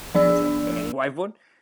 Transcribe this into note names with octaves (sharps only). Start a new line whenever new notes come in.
F3 D4 D5 E6